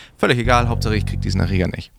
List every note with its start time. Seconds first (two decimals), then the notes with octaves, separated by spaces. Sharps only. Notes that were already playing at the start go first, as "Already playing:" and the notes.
0.45 F#1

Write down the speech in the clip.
völlig egal, Hauptsache ich kriege diesen Erreger nicht.